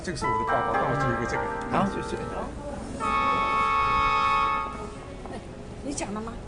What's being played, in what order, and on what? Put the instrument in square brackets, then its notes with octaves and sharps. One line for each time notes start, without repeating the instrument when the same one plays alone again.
[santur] A4 B5
A#3 C4 F#5
C4 G4 G#4 D5
C4
D4 A#4
[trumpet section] C#4 A4 C#6 D#6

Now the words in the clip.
这个是我的报告，刚好就有个这个。好，谢谢。你讲了吗？